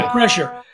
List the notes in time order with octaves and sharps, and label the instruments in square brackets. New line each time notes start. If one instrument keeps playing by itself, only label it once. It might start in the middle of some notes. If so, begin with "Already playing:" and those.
Already playing: [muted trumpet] B3